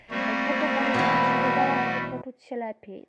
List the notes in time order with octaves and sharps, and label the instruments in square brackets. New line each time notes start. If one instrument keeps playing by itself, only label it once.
[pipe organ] G3 A3 F#4 [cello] A#3 C4
[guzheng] B2 E3 [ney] F#5